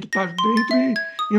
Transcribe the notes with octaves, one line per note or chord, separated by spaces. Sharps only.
A#6
C6
A6
E5
G#6
D#6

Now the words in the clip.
que está dentro e, e